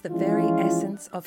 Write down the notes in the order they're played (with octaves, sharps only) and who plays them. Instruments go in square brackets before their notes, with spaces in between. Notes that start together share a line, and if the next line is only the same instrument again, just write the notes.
[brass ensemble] E3 F3 G#3 C#4 E4 F4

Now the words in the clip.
the very essence of